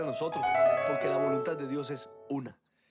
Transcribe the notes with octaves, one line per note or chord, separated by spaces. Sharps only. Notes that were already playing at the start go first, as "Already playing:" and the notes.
Already playing: D#5 E5
G#5
F#5
E5
D#5
C#5
F#4
A4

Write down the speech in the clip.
a nosotros, porque la voluntad de Dios es una.